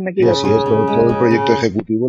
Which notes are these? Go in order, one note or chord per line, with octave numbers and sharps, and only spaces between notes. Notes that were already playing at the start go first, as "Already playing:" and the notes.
C#3
C#3
C#3
G#3
C#3
C#3